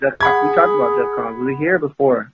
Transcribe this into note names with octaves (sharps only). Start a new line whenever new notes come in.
G#4 F#5 B5 G#6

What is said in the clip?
Geoff. We talked about Geoff Collins. Was he here before?